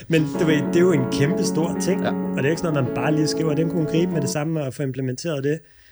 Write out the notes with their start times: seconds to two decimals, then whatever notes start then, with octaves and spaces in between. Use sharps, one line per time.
0.18 C#3
0.34 F#3 A3 C#4 E4
0.49 C#3
0.64 F#3 A3 C#4 E4
0.81 C#3
0.96 F#3 A3 C#4 E4
1.12 C#3
1.28 F#3 A3 C#4 E4
1.44 F#3
1.60 C#4 G#4
1.75 F#3
1.91 C#4 G#4
2.07 F#3
2.23 C#4 G#4
2.38 F#3
2.55 C#4 G#4
2.70 E3
2.86 A3 C#4
3.02 E3
3.18 A3 C#4
3.34 E3
3.49 A3 C#4
3.65 E3
3.81 A3 C#4
3.96 F#3
4.12 A3 E4